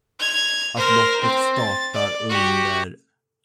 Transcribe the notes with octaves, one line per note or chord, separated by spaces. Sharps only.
G#6 F7
A#4 C5
C4
A6
D5
F#4 G4